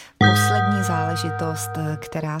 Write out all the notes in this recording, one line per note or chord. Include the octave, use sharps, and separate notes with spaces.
G#2 A#4 F#5 D#6 G6